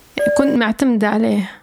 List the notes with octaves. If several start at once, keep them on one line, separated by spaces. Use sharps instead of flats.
D5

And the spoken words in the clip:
كنت معتمدة عليه.